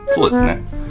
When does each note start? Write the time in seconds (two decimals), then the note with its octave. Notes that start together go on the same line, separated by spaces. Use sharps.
0.07 C#5
0.19 G#4
0.30 B3